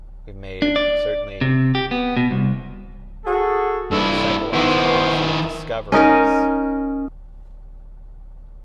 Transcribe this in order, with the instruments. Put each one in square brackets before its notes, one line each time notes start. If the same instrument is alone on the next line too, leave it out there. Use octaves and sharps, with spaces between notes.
[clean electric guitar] D4
D5
C3
G4
B3
B2
C2
[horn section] F#4 G#4 A4
[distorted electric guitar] G2 E4 [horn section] A4
[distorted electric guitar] D#3 E4 [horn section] B3 C5
[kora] C#4 D#4 A#4 D#5